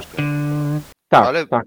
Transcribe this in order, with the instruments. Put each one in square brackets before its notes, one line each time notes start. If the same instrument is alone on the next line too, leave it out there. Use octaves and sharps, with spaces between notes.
[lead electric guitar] D3